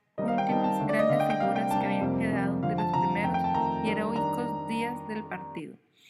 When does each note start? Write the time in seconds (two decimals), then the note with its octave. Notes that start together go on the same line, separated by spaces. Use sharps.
0.18 D#3 G3 C4 D#4 D#5
0.28 F5
0.38 G5
0.49 D#3 G3 C4 D#4 A5
0.64 A5
0.79 D3 A3 D4
0.89 D5
0.99 D#5
1.09 D3 A3 D4 F5
1.20 G5
1.30 G5
1.40 C3 G3 A#3 D4 F5
1.56 G5
1.71 C3 G3 A#3 D4 A5
1.81 A5
2.01 F2 C3 G3 A#3
2.32 F2 C3 G3 A#3
2.63 F2 D3 F3 F5
2.78 A5
2.93 F2 D3 F3 A#5
3.24 F2 D#3 A3 G5
3.34 G5
3.44 A5
3.54 F2 D#3 A3 A#5
3.85 D#3 G3 D4
4.16 D#3 G3 D4 A#5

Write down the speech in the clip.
últimas grandes figuras que habían quedado de los primeros y heroicos días del partido.